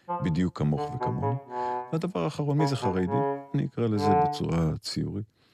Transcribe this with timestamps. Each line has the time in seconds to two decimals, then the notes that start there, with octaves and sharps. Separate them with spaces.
0.09 F3
0.77 D3
1.00 B2
1.22 C#3
1.45 B2
2.59 C#3
2.82 B2
3.05 C#3
3.96 D3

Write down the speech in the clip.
בדיוק כמוך וכמוני. והדבר האחרון, מי זה חרדי? אני אקרא לזה בצורה ציורית.